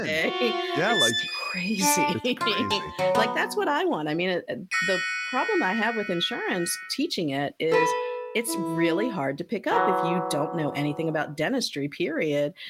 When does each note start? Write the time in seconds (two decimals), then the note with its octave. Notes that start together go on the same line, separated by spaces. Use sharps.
0.20 F4 F#4
0.87 A6
1.24 D#7
1.81 D4
2.41 F4
2.70 A5
2.99 F#3
3.15 B3
4.71 E6 F#6 A#6 B6 C#7 D#7
7.72 A4 B4
8.48 E4
9.71 E3 F#3